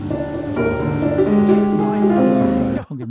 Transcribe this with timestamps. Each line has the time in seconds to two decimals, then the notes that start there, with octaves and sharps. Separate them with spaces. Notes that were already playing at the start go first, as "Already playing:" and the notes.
Already playing: D#2 D3
0.10 D4
0.34 D4
0.56 D#2 A#4
0.79 D3
1.02 D4
1.18 G4
1.26 G#3
1.49 G#3 G4
1.72 D#3
1.79 G#4
1.95 G#3
2.02 G4
2.09 F4
2.18 C4
2.41 D#2